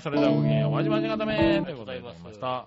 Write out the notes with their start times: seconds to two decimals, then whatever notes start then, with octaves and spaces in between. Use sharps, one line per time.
0.14 D3 A3 E4
1.38 E3 D4